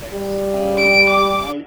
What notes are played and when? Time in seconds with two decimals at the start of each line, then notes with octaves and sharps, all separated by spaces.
0.12 G3
0.77 D7
1.10 D6